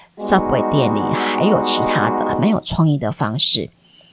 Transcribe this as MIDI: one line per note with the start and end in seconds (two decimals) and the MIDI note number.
0.20 2.56 55
0.20 2.56 56
0.20 2.56 59
0.20 2.56 63
0.20 2.56 66
0.20 2.56 67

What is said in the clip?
Subway 店里，还有其他的蛮有创意的方式。